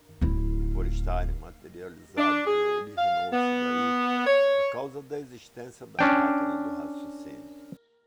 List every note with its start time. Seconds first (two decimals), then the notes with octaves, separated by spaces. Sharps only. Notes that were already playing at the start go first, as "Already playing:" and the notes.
0.21 D1 E4
2.17 D4
2.47 G#4
2.98 F5
3.32 B3
4.27 C#5
5.99 C#4 D4 G5